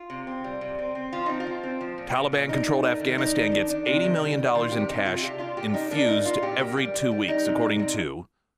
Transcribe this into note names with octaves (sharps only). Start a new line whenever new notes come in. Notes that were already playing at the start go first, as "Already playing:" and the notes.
Already playing: F4
C3
C4
G3
C3
C4
C4
F3 F4
C4 D#4
F4
F3
C4
F3
A#2
A#2
A#2
D4 D#4
A3
A3
D#3
D4 D#4
D#3
D4
D4
C3
D#3
G3
G3
D#3 F4
C3 G4
C3 D#4
C3 F4
D4 G4
D4 F4
A#2 G4
D4 D#4
A#3 D4
A#3 D#4
A#2 F4
A#2 G4
A#3
G3
G3
G3
G3 D#4
C3
G3
C3